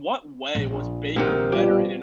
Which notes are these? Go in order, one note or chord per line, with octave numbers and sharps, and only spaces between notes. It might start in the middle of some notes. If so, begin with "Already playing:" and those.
A#1
G#2 C3 D#3
B2 F3 G3 G4